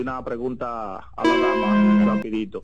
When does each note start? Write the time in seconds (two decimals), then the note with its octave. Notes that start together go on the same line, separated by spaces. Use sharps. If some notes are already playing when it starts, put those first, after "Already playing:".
1.24 E4 F#4 C5
1.63 G#3